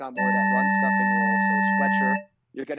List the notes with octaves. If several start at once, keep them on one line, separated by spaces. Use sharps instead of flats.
G3 A5 A6 A#6